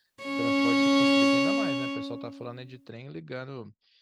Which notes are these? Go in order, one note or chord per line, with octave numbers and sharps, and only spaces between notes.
C#4 C#5